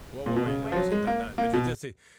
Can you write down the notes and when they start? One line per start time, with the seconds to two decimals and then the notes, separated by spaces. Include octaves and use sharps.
0.26 A#2
0.36 B2
0.46 C#3
0.72 F3
0.76 F#3
0.92 G#3
1.07 A#3
1.38 A#3
1.53 B2